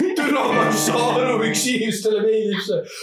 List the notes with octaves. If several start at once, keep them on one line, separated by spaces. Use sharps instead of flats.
D2 D3 D#3 D5